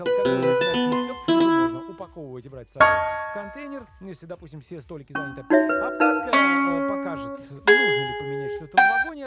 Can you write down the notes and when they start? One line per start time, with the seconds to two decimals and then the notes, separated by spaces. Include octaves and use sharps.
0.06 B4
0.25 C3
0.42 B4
0.61 A5
0.74 B3
0.92 C6
1.28 E4
1.40 E4
2.80 D#5 A5 C#6 F6 G#6 C#7
5.15 C#4 C#6
5.50 D#4 F#4 C#5 E5
5.69 B4
6.00 D#4 A#4 B4 F5 A5
6.33 C#4
7.68 G#4
8.78 G5